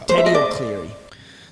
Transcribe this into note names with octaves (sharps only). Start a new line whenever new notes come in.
C5
E5
D#5
D5